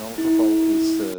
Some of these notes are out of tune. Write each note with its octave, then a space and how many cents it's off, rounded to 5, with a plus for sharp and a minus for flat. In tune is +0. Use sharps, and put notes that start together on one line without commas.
E4 -30